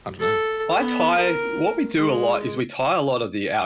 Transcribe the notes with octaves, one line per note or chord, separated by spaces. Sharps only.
A4
B3
A#4
G#3